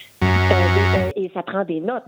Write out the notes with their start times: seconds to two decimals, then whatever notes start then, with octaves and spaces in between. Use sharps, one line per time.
0.22 F#2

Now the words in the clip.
Euh, euh, et ça prend des notes.